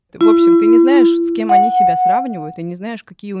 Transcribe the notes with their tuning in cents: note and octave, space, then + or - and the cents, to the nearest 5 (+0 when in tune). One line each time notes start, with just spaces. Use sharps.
E4 +40
F#5 -15